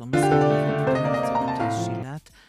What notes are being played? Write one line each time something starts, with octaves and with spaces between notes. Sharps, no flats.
D3 F4
G4
D3 A4
D5
A3
A3
C3 C5
D#5
A#3 D5
D#5
A#3
A#5
C3
A5
A2 F5
F3